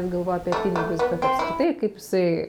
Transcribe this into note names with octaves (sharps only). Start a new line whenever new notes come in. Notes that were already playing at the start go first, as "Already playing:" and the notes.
A3
A3
B3
C4
E4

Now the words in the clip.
jis galvoja apie pinigus, bet apskritai, kaip jisai